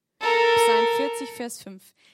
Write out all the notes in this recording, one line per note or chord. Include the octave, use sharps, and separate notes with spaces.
A4 A#4